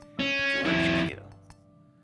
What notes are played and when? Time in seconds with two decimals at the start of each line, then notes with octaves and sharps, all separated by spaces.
0.20 C#4
0.65 F2 E4